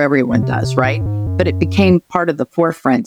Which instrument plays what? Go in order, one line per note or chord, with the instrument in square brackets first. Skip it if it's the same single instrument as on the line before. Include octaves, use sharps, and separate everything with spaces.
[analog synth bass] A2
C3
A2
C3
A2
F#2
G#2
F#2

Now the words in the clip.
everyone does, right? But it became part of the forefront.